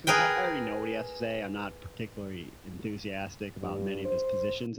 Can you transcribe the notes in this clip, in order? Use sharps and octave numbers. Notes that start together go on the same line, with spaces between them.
G#4 A#4 B4 G5
G2
C5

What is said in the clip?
Because I, I already know what he has to say. I'm not particularly enthusiastic about many of his positions.